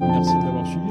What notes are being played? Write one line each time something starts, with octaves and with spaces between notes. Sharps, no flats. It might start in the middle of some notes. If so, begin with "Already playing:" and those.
Already playing: F2 D3 F3 G5
A5
A5